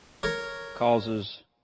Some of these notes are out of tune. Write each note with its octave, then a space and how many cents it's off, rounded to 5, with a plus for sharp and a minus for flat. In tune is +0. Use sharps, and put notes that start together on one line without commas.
A#4 -5 C#5 +0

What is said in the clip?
causes